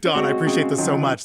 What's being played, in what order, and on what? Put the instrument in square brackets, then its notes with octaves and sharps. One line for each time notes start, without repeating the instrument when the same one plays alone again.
[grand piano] C#4
[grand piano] G#3 C4 [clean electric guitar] F#4
[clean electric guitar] C#3 [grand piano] G#3 C4
[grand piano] D#3 F#3 [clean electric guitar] F3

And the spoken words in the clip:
Don, I appreciate this so much.